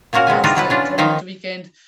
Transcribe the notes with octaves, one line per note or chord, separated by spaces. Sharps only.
A#2 A#3 C#4 F#4 A#4
C3 G#3 B3 G#5
E3 G3 D4 D#4 F4 F#4
B2 F#3 E4 B4
C#4 D4 F4
D#3 F3 D#4 E5 F5 G5